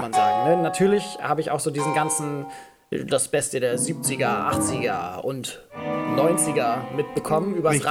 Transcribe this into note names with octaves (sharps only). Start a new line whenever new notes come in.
F#4 G#4 C#5 G#5
A#4 C5 G5
C#3 E3 A#3 B3
C3
G#3 F#5
G2
E2 G#2 C#4 C#5 G5 D6
D3 E3 C4 D4 G4 B4
D2 D#3 B3 D5
B3 C4
G#3